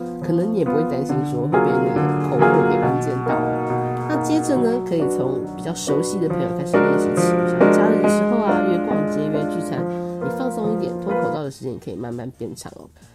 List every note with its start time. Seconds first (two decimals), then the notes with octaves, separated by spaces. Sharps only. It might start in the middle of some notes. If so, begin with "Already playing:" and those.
Already playing: F3 B3 F4
0.22 F3
0.66 B3 F4
1.09 D3
1.52 F#3 A#3 F4 G#4
1.96 D3
2.39 F#3 A#3 F4 G#4
2.82 B2
3.26 A#3 D#4
3.70 B2
4.13 A#3 D#4
4.57 F#3
5.00 D4 F#4 B4
5.44 F#3
5.87 D4 F#4 B4
6.30 F3
6.74 G#3 D4 F#4 A#4
7.17 F3
7.60 G#3 D4 F#4 A#4
8.04 G#3
8.47 D4 F4
8.91 G#3
9.34 D4 F4
9.77 F3
10.21 A#3 F4 B4
10.64 F3
11.08 A#3 F4 B4